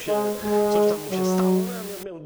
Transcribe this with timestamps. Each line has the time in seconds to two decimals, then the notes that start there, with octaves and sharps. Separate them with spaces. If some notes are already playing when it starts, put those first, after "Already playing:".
0.08 G#3
0.43 G#3
1.11 F#3